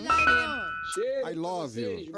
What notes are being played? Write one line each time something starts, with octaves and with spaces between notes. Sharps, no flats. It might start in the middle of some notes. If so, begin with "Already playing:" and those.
E6
D#7
F#6